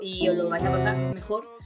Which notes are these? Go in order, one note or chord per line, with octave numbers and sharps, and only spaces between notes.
E3 A3 E4 F4 G4
E2 C3 F#3 F#4 G4